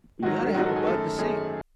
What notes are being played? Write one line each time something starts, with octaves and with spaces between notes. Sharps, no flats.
G#2 D#3 F#3 F#4
G#2 D#3 F#3 F#4
A4
G#4
F#2 D#3 A3 A4
F#2 D#3 A3 G#4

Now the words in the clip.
We got to have a butt in the seat.